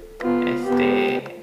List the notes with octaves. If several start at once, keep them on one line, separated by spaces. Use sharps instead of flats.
B3 F4
B3 G4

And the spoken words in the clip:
este,